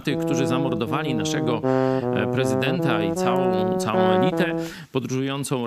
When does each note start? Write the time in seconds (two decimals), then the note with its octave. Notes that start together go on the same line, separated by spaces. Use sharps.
0.09 E3
0.87 D#3
1.63 C3
2.01 B2
2.39 C3
2.78 E3
3.16 F#3
3.94 F#3
4.32 E3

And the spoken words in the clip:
tych, którzy zamordowali naszego e, prezydenta i całą, całą elitę podróżującą